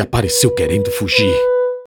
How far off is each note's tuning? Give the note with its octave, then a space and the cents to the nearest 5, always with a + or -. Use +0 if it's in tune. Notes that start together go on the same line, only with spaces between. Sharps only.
B4 -25
B4 +10